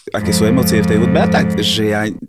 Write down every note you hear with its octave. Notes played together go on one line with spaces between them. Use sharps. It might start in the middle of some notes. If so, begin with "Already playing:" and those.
F2 G#2